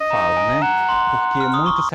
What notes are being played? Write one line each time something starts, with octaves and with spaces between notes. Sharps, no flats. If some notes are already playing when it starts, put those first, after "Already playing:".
Already playing: D#5
A#5
G#5
F#5 A#5
C6
F6
D#6
C#6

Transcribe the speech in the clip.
fala, né? Porque muito se